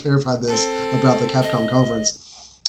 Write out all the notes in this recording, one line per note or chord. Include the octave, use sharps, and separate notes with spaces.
C4 A4
D#5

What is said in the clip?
clarify this about the Capcom conference.